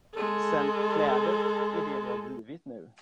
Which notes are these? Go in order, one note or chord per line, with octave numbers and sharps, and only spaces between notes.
G#3 A4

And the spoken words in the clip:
Sen kläder är det det har blivit nu.